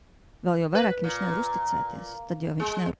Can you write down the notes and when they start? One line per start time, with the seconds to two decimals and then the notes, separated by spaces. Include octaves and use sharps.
0.75 B4
1.04 A#2
2.60 G#3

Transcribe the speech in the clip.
Vēl jau vairāk viņš nevar uzticēties, tad jau viņš nevar